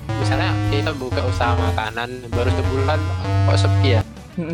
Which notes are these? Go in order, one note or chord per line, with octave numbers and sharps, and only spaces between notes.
A2
G#2
F#2
F#2
F2
F2
F#2
F2
F#2
F#2
F#2
G2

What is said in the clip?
misalnya kita buka usaha makanan baru sebulan kok sepi ya?